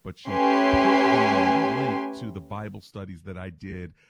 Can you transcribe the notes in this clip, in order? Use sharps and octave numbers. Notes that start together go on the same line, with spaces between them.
A3 C#4 G4 B4 G#5 C6